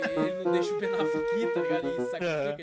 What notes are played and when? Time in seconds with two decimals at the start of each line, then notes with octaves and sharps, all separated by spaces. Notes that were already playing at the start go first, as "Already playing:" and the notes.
Already playing: C#5
0.16 D#3
0.45 F3 B4
0.63 G#4
0.82 A#4
1.00 D#3
1.14 D#3
1.42 F3
1.56 F3 B4
1.70 D#3
1.83 C#3 B4
1.98 B2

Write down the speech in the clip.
ele não deixa o Ben Affleck ir, tá ligado? E sacrifica, é.